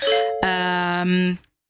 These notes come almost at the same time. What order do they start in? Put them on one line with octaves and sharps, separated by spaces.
C#5 A4 F5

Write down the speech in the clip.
Ehm,